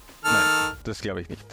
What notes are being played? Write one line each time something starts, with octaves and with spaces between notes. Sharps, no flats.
D#3 A4 F6